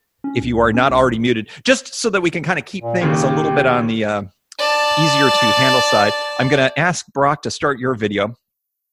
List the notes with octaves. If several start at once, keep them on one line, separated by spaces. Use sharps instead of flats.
C#4
C#2
C#2
C#4
C2
A1
A#2
D#2 A#2 C#3 G4
D5 A5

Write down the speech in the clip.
if you are not already muted just so that we can kind of keep things a little bit on the uh, easier to handle side i'm going to ask brock to start your video.